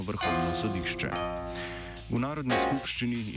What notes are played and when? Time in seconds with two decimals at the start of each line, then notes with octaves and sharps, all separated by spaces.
0.21 E2 F3 F4 F#5
1.12 F2 D#5
2.50 G#3 A#3 C4 C#4 F4 F#4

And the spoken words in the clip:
vrhovno sodišče. V Narodni skupščini